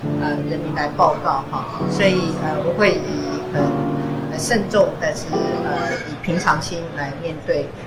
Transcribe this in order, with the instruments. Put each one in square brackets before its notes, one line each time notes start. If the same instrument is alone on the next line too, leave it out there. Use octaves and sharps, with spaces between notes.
[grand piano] D3 F3 A3 D4
D3 F#3 B3 E4 G#4
D3 G3 A#3 C#4 F4
F3 G#3 B3 E4 G4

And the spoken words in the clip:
呃，人民来报告哈，所以呃，我会以很慎重，但是呃，以平常心来面对